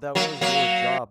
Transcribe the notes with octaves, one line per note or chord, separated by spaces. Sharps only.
F#3 A#3
F#3 A#3